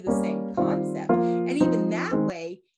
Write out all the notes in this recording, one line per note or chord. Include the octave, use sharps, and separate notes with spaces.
G3 A#3 C#4
D#3 G3 C4 F4
F3 A#3 F4
F3 C4 D#4
D#3 G#3 C4